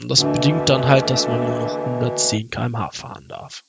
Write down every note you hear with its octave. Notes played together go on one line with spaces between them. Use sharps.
D2 B2 E3 A3 A#3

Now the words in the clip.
Und das bedingt dann halt, dass man nur noch 110 km/h fahren darf.